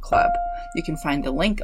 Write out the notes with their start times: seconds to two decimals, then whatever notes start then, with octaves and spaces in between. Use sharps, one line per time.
0.12 F5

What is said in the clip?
Club. You can find the link